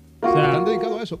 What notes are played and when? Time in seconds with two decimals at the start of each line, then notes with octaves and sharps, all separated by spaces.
0.23 A#3 F4 F#4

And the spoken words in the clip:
O sea, están dedicados a eso.